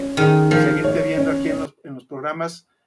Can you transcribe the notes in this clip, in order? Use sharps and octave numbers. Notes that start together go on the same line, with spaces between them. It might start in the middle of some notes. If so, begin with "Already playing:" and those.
Already playing: C#4
D#3 G#4
F3 A#3
C#5
C#4
C#4